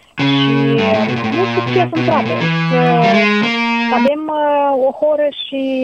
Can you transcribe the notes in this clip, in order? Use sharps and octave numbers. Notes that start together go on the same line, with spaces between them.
C#3
G2
A2
B2
A#2
A2
A#2
B2
B2
A2
A#2
E3
G3
G#3
A#3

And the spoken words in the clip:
și uh, mult succes în toate. Să, să avem uh, o horă și